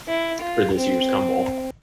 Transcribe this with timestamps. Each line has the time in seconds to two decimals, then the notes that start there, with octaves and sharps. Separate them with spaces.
0.08 E4
0.42 F4
0.75 C4